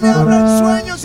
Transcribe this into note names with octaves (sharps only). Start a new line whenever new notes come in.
A3
D#3
A3